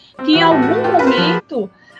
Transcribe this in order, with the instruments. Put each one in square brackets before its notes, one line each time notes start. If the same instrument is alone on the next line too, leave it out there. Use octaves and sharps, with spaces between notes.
[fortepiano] C4
[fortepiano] E3 [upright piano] F#4
[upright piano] G4
[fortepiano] A2
[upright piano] F#4
[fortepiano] A3
[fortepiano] F4 [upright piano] G4
[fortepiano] A#3 [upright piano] B4
[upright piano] C5
[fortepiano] F3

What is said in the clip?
que em algum momento